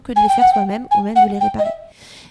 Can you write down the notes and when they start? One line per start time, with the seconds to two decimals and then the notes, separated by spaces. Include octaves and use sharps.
0.16 G#5
0.29 G5
0.40 F#5
0.53 G5
0.91 G#5
1.16 F#5
1.41 G5
1.58 D#5
1.64 E5